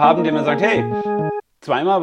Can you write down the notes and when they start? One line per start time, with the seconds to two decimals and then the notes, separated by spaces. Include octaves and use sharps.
0.04 A#3 D#4
0.18 A#3
0.26 D#4
0.32 A#3
0.47 A#3 G#4
0.62 A#3
0.76 A#2
0.91 G#3
1.05 G#3
1.19 D#3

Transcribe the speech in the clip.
haben, der mir sagt, hey, zweimal